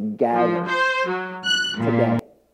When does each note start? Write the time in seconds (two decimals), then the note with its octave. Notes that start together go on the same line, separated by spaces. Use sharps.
0.33 F3
0.67 C5
1.08 F#3
1.45 F#6
1.79 A#2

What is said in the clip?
gather today